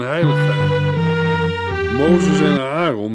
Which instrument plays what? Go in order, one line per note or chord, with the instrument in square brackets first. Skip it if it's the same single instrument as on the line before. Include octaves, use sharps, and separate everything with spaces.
[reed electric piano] D3 [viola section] B4
[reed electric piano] G2
[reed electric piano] E3 [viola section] A#4
[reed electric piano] F#2
[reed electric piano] E2 [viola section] G4
[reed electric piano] F#3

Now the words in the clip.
heiligheid. Mozes en Aaron